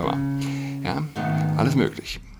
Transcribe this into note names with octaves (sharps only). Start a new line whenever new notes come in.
C#3
G#2 D#3 A3 B3